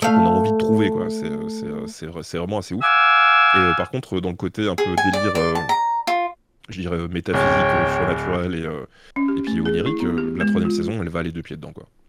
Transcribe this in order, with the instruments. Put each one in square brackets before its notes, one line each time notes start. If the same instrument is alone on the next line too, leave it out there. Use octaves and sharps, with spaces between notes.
[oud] A3 F5
[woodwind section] F5 F#5 G#5 D6 E6
[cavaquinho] G#4
G#5
D5
D5
A5
A#5
F4
[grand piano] D1 [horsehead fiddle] C#5 G5
[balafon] C#4
G4
A3
G#4
E4
B3
G4
G#3
F4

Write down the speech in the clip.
trucs qu'on a envie de trouver, quoi. C'est vraiment assez ouf. Et par contre, dans le côté un peu délire, je dirais métaphysique, surnaturel et Et puis onirique, la troisième saison, elle va aller deux pieds dedans, quoi.